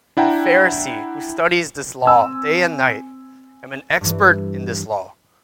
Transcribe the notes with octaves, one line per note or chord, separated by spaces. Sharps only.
D4 E4 F#5 G5 A#5
C4 G#5 E6
G2 E3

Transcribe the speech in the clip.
and Pharisee who studies this law day and night, am an expert in this law.